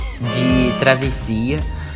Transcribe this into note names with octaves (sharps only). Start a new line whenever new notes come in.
F3 G#3 C#5 D5